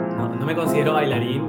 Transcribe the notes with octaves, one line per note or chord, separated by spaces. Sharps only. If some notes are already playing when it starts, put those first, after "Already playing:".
Already playing: A#2 F3 G#3 C4 E4
A#2
F3 G#3 C4 E4
A#2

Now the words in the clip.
no, no me considero bailarín,